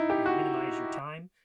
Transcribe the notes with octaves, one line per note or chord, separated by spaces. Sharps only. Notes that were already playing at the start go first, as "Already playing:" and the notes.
Already playing: D#4 E4
G4
F#4